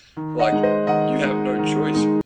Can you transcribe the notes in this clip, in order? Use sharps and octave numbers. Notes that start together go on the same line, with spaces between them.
D#3
D#5 F#5
G#3 D#4
C5 D#5
D#3 D#5 F#5
G#3 D#4
D#3
G#3 D#4